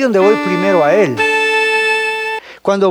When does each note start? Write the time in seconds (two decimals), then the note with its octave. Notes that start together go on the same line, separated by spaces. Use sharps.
0.20 D4
1.17 A4 A5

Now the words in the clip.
donde voy primero a Él. Cuando